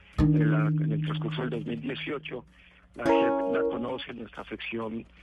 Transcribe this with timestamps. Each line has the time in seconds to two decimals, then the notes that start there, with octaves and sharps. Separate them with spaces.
0.18 D#3 D4
3.06 C#4 E4 A#4